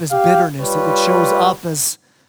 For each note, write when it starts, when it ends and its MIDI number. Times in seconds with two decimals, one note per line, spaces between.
0.11 0.43 67
0.11 0.43 77
0.59 1.52 55
0.59 1.52 65
0.59 1.52 71
0.59 1.52 73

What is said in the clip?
as bitterness, it, it shows up as